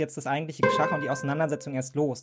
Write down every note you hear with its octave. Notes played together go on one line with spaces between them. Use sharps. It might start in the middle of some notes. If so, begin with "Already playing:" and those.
C5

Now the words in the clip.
jetzt das eigentliche Geschacher und die Auseinandersetzung erst los.